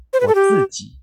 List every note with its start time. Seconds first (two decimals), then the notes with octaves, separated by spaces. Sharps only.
0.13 C5
0.20 B4
0.28 A4
0.35 G4